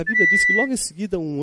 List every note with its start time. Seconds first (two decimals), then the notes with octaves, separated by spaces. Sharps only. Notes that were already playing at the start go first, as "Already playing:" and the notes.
0.07 A6
0.14 B6